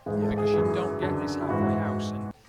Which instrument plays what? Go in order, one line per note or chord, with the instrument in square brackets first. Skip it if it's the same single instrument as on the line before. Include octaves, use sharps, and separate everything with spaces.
[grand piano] G#2 E3 G#4
A4
G#4
F#2 E3
F#2 D3
E4
G#2 E3 F#4